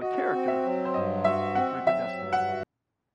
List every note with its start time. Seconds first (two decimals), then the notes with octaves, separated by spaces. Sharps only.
0.01 F#4 D#5
0.33 C4
0.48 E5
0.64 F#3
0.85 C5
0.94 G2 D#5
1.24 F#4 E5
1.55 C4 F#5
1.86 F#3 E5
2.18 G2
2.33 F#5
2.48 F#4